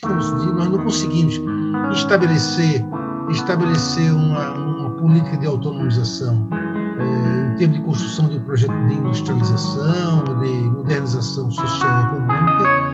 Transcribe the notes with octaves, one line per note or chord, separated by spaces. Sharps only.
E2 D#3 A3
E2 D#3
G#2 D#3
B3
C#4
G#2 D#3 B3
E2 C#3 E3 A3
A3
B3
A3
E2 C#3 E3 B3
F#2 C#3 E3
F#2 C#3 E3
F#2 E3
F#2 E3 G#3
G#3
A3
F#2 E3
F#2 E3
G#2 D#3 G#3
F#3
F#3
G#2 D#3 F#3
F#3
G#3
F#2 C#3 E3
F#2 C#3 E3
E2 C#3 E3 E4
F#4
E2 C#3 E3 G#4
D#5
C#5